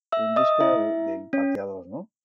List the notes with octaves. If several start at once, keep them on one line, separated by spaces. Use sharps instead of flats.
E5 E6
D#5 D#6
E4 E5
C#4 C#5